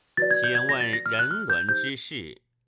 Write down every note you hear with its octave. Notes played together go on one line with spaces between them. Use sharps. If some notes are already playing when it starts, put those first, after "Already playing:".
F#4 B4 D5 A6
G#6
G6
G#6
A#6
A6
A#6
F6
F#6
F6
G6
D#4 G4 C5 G6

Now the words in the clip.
请问人伦之事。